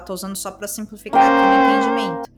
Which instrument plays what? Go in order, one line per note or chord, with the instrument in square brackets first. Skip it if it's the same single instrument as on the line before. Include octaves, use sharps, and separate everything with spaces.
[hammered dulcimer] A#3 G5 A#5 [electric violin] C#4 C5